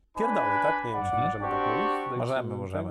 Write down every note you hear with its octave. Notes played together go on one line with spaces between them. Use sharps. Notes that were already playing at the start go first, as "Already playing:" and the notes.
D4 B4 G#5 B5
D5 F#5
C4 D4 F#4 G4 D5 C#6